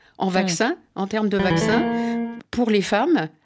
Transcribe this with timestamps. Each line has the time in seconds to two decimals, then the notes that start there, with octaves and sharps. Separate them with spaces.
1.39 G3
1.50 E3
1.61 A3
1.72 A#3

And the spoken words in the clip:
en mmh. vaccins, en termes de vaccins, pour les femmes